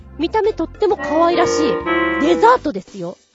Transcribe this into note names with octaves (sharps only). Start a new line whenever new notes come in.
F#3 C#4 D4
G2 F3 A#4
F3 F#3 E4 F4
E3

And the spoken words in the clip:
見た目とっても可愛らしい。デザートですよ。